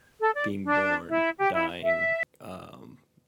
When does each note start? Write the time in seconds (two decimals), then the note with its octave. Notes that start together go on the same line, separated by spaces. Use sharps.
0.20 A4
0.35 D5
0.65 D4
1.08 E4
1.38 G4
1.54 E4
1.83 E5